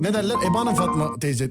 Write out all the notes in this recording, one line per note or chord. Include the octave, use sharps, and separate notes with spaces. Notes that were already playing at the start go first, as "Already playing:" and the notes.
Already playing: G3 A#3
A#2
C6
A#2 A#5
F#5
A#3 D6
C6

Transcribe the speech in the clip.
ne derler? Ebe Hanım Fatma teyze.